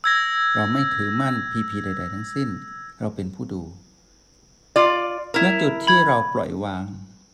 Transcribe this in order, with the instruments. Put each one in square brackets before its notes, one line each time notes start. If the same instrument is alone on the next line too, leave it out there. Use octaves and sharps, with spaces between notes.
[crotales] E6 G#6 A#6
[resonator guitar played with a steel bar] F4 D5
E4 A#4
[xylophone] B5 G#6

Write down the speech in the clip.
เราไม่ถือมั่นพีพีใด ๆ ทั้งสิ้นเราเป็นผู้ดูณจุดที่เราปล่อยวาง